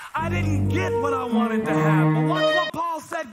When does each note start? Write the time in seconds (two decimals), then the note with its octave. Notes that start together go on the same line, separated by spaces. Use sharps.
0.17 G1
0.68 A#4
1.31 A3
1.64 D#3
2.34 D#5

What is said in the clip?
I didn't get what I wanted to have. But watch what Paul said.